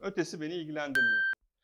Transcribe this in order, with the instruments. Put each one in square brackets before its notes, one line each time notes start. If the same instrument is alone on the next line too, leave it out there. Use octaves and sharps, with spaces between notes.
[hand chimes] G6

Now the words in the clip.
Ötesi beni ilgilendirmiyor.